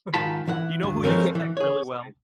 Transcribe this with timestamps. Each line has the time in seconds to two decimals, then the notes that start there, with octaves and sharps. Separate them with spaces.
0.14 G#2 D#3 F4 A5 B5
0.47 E3 E4 F#5
0.83 D2 G2
1.04 F3 G#3 A3 C4 C#4 A#4
1.35 E3
1.57 G#4 C#5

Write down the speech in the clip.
do you know who used that really well?